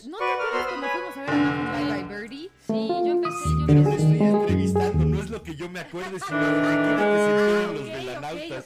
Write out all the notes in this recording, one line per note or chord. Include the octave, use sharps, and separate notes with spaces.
F#4 B4 D5 C#6
A#4 D5 F6
B3 F#4 C5 C6 E6 F6
B5 D#6
B4 C#5 G#5 B5
F1 D3
A3
F4
D#6
D#2
D3
G#4
D#3
G#3
G#4
F#2
G#4
D#2
A2 D#3 E3 D4
G#3